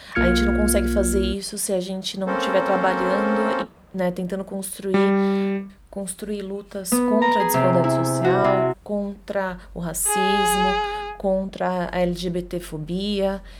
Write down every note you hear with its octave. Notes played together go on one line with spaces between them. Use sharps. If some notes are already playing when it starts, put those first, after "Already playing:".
B1 A#3 F4 F6 G#6 C#7
A#3 C4 C#4 A4 A#4 C5
G3
B3
A#5
G#4
C3
E4
F#4
C3
G#4